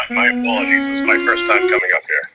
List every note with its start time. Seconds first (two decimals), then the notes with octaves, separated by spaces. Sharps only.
0.10 B3
0.57 C#4
1.05 F4
1.52 F#4